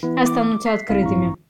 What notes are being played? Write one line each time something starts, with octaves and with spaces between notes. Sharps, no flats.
E3 B3 E4
D6
B6 C7
C#2 C4 E4 F5
A1 G2 A#5 C#6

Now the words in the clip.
останутся открытыми.